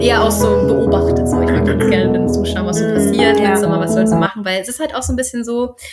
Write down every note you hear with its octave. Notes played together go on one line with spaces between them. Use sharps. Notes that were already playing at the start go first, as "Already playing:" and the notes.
Already playing: E2 C#3
G#3
E1 B4
C#3
E2
B2
E2
E1
E1 A4
B2
E2
G#3
E3
F#2
F#2 G#4
G#3
E3
A3
E3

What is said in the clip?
eher auch so beobachtet. So, ich mag ganz gerne dann zuschauen, was so mm, passiert, ja. Sommer, was Leute so machen, weil es ist halt auch so ein bisschen so,